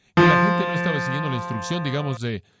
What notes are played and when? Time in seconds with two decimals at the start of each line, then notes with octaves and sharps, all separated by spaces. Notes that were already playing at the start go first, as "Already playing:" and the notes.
0.17 F3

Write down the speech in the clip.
que la gente no estaba siguiendo la instrucción, digamos, de